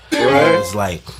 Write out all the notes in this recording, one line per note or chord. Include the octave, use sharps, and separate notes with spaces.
D4
G#4
C#4
F5
C5